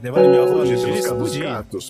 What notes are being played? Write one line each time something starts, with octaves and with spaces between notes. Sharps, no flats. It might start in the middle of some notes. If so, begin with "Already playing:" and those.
F#3 B4 C#5 G#5